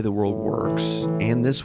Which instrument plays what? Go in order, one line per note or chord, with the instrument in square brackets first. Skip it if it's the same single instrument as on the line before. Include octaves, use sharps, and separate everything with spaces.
[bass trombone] A2
[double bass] E3
E3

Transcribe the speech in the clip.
the world works and this